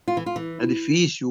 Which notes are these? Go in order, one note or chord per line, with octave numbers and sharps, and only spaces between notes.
F4
E3
F4
E3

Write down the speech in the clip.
é difícil